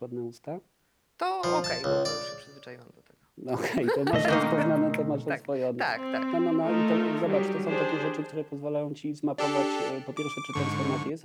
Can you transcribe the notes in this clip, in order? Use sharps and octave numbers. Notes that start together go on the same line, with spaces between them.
F3
A5
C#2
D5
B2 A3 D#5
G#2 D#3 A#3
C4
A3 D#4 F4 A4 A#4
F#3 G3 D#4 G4
D4 G4 G#4 C5
D4 G4 A4
D6
G#2 D3 C#6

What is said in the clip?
ładne usta? To okej, bo to już się przyzwyczaiłam do tego. No okej, to masz rozpoznane, to masz Tak, oswojone. tak, tak. No, no, no i to zobacz, to są takie rzeczy, które pozwalają ci zmapować e, po pierwsze, czy ten Mhm. schemat jest,